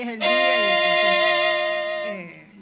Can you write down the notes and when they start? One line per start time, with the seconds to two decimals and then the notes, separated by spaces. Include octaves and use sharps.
0.21 F4 D#5 F5